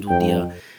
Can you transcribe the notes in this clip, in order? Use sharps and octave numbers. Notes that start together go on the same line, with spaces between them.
F2 G5